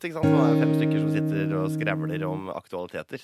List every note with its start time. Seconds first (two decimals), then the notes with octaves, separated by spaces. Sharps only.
0.23 D#3 C#4